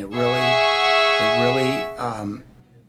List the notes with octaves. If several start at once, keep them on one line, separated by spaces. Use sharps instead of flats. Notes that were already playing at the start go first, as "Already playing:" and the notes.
G#4 E5 F#5 C#6 E6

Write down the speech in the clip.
it really it really um,